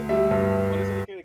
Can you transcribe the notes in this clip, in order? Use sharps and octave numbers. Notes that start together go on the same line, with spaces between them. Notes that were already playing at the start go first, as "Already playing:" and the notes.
Already playing: D2
G3 E5
G2